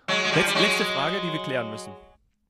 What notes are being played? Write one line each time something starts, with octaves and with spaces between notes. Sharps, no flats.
F#3 G#3
G#3
F3 G3
G3
F#3 G#3